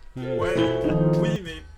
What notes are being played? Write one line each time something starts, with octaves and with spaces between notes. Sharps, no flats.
F4 A4 C5
B2 E3 E4 G7
D#3 F3 D#4